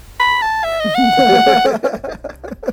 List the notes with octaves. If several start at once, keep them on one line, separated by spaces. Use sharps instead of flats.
B5
A5
E5
D#5
F#5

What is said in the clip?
Me da miedo.